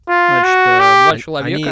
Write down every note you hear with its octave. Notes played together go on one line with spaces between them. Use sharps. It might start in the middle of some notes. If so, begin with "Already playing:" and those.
F4
F#4
G4